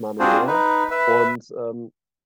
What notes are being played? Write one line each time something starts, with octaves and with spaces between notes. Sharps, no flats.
C4 D4 F4 F#4 G#4 C5
D#4 B4
B4 E5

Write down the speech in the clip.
Manuel Neuer. Und ähm,